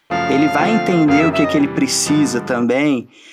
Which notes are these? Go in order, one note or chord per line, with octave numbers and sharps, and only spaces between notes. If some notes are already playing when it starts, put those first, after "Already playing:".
F#2 C#3 F3 A3 F5
D3 F3 A3 C4 F4
F2 C#3 F#3 A#3 F5
E5
E5
D#5
C3 E3 G3
G2 D3 F3 G#3